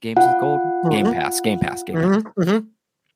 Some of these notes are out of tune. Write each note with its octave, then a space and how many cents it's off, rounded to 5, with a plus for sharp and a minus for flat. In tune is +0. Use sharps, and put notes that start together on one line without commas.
F4 +0 F#5 +0